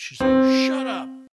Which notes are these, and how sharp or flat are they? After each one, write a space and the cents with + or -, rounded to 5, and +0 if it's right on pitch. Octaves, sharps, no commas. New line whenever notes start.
C4 +10